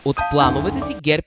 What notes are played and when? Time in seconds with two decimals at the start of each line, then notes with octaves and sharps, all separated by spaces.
0.17 F5 A5 D#6 G6 D#7
0.40 F#1 D2 C#4 D#4 F#5 G6
0.82 D5 D6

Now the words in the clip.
от плановете си ГЕРБ